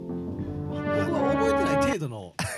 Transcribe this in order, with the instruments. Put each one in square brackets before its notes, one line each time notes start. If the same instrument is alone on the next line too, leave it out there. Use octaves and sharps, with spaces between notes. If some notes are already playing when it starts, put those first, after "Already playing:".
Already playing: [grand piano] C3 F3 A3
F2
G2
D3
[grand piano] F#3 [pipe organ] D4
[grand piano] G2
[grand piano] G#3 [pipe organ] C#4
[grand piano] D#2
D#3
E1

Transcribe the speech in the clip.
ーまあ、僕は覚えてない程度の